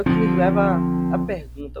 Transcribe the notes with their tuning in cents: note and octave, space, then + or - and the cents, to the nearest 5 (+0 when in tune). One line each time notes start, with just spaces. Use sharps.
D3 +0 F3 +0 C4 +0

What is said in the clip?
o que nos leva à pergunta: